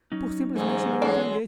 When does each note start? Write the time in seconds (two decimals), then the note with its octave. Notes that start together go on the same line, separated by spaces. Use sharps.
0.12 F#3 C#4 D#4
0.56 G#2 C3 E3
1.02 E3 F#3 G#3 C#4 A4 D5